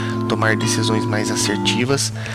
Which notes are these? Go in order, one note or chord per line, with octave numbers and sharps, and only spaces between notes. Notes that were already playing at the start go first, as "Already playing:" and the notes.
Already playing: A3 C4 F4 C6
B3 D4 F4 B5
G3 D4 F4 A5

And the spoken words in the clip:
tomar decisões mais assertivas,